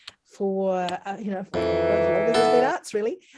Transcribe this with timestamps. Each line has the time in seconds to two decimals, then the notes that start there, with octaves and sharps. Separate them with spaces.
1.54 F2 D#3 E3
2.34 B3 A4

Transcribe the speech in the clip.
for uh, you know as long as there's been arts really.